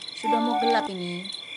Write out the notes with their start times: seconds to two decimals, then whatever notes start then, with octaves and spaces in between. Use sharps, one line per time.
0.24 D4 A5
0.51 F#5
0.61 D4 G5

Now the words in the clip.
Sudah mau gelap ini.